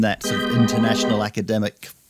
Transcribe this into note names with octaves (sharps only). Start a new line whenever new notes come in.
G#3 B3 G4 D#5 G6